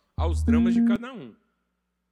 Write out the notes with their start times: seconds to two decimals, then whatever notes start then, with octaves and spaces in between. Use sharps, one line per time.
0.18 D#2
0.48 A#3
0.76 A#3